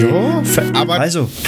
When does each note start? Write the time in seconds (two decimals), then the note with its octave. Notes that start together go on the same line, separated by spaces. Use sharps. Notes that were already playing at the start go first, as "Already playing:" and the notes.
Already playing: F4
0.10 B2 G3 A#3 D#4
0.49 F#4
0.57 G4
0.61 F#4
0.74 F4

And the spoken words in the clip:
Ja, aber also,